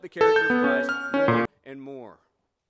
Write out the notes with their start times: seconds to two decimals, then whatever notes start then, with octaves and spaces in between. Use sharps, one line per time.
0.21 A4
0.36 G6
0.50 B3
0.64 C#4
0.89 F6
1.14 C#4
1.28 A#2